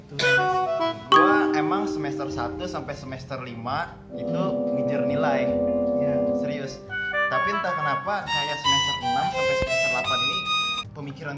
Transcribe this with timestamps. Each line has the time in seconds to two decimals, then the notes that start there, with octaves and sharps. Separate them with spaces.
0.23 B4
0.38 F#4
0.53 F#4
0.66 E5
0.80 E4
1.12 D#4 G4 C#6 D#6 G#6
4.12 G#3 B3 C4 F4 D5
6.90 F#5
7.13 D5
7.32 C#5
7.52 E4
7.66 C#5
7.79 C#5
8.28 A#5
8.65 B5
9.02 G5
9.34 C5
9.68 E5
10.06 D#6
10.47 D#6